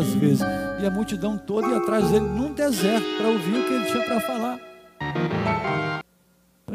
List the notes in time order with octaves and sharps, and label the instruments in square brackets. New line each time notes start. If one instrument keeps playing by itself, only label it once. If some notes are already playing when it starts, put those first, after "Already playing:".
[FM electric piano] A2 C3 G3 G#3
G1 C#4 D#4 F#5 D6 G6
F4 G#4 G5 C#6 D#6 E6
D2 A#3 G#4 A4 G5
[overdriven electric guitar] D#4 [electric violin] F#4 G#4
[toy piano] F#4 [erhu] E5 [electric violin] G#5
[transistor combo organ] D2 A#5
D#3 F3 A#3
E2 A2 G3
[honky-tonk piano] E5 A5 C#7
[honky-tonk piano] D#3 G4 [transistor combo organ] F5 C6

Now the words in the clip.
às vezes. E a multidão toda ia atrás dele num deserto para ouvir o que ele tinha para falar. Então